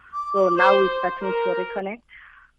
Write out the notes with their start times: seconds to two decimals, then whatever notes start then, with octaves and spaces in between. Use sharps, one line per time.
0.13 D6
0.35 D6
0.57 C5
1.21 A#4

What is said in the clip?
So now we're starting to reconnect.